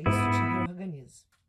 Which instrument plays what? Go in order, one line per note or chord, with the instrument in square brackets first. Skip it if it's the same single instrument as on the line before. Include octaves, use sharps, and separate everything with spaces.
[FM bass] G#2 [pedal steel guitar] B3 E4